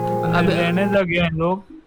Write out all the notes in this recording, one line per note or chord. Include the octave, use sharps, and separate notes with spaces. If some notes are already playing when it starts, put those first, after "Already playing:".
Already playing: A#2 F3 G#4
G3
A#2
G3
A#2
G#3